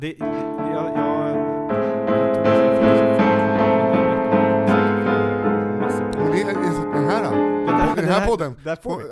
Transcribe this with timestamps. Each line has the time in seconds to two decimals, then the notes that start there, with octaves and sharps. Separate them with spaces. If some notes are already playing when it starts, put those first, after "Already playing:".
0.21 D3 A3 E4
0.58 D3 A3 E4
0.95 D3 A3 E4
1.32 D3 A3 E4
1.69 A2 G#3 C4 E4
2.07 A2 G#3 C4 E4
2.44 A2 G#3 C4 E4
2.81 A2 G#3 C4 E4
3.19 G#2 F3 A3 C4
3.56 G#2 F3 A3 C4
3.93 G#2 F3 A3 C4
4.31 G#2 F3 A3 C4
4.68 G#2 G#3 B3 F4 A4
5.05 G#2 G#3 B3 F4 A4
5.42 G#2 G#3 B3 F4 A4
5.80 G#2 G#3 B3 F4 A4
6.18 F3 G#3 D4 G#4
6.55 F3 G#3 D4 G#4
6.92 F3 G#3 D4 G#4
7.30 F3 G#3 D4 G#4
7.67 B2 A3 D4 A4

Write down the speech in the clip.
Det, det, jag, jag eh, tog en sån, jag fick en sån här fotvård. Jag vet inte, jag berättade om det här säkert flera, eh, massor poddar Men det är, den här då? Ja, på- den här podden, Där får vi.